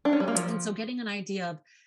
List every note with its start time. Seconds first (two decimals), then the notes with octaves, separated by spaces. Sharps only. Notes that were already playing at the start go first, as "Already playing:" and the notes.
0.05 D4
0.13 C#4
0.20 G3
0.28 A#3
0.35 F3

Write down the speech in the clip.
And so getting an idea of